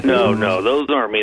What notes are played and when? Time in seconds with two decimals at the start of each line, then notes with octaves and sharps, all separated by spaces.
0.07 F#3
0.16 G3
0.25 A2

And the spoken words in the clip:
his No, no, those aren't me.